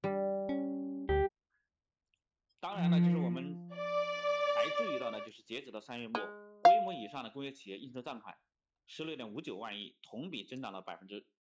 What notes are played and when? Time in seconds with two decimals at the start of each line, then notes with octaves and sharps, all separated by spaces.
0.04 G3
0.49 C#4
1.09 D2 G4
2.74 F3
3.75 D5
6.15 G#3
6.65 F5